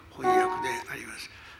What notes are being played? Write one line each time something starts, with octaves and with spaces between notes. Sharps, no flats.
F#4 G5
A#5